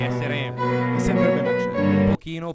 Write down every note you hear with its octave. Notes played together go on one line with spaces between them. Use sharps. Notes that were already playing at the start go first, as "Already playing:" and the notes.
Already playing: B2 G3 B3
B2 F#3 A#3 B4
C#5
B4
G2 D3 G3 A#3 C#5